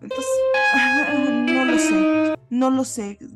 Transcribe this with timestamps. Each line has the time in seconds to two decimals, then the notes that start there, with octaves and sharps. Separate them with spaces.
0.11 C5
0.54 G#5
1.07 D4
1.47 E4
1.68 D#4